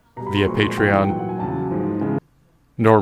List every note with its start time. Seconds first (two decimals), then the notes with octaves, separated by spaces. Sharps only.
0.16 B2 A#5
0.20 G3
0.27 B5
0.37 C6
0.47 A#2 F3 G#3 C#6
0.62 C6
0.78 G#2 E3 G3 G5
0.93 G5
1.09 A#2 F#3 F#5
1.19 F#5
1.29 G#5
1.39 E2 C#3 F#3 A5
1.71 G#2 F3 G#3
2.01 C#3 E3 G#3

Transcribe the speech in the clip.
via Patreon, nor